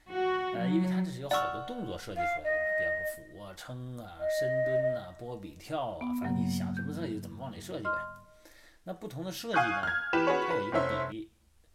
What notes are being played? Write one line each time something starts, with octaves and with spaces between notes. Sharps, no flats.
F#4
F#3
D5 F#5 C#6 E6 F6
F5
D#5
D#5
B3
G2 C#3 F#3 A#3
G6
D#5 C6 F6
F5 G#5 C#6 D#6 F#6 G6
F6 G#6
E3 G4 B4 E7
C#4 F#4 G#4 B4 C#5
B4
F1 C4 C#4 E5 C6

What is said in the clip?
呃，因为它这是有好多动作设计出来的嘛，比方说俯卧撑啊、深蹲呐、波比跳啊，反正你想什么设计怎么往里设计呗。那不同的设计呢，它有一个比例，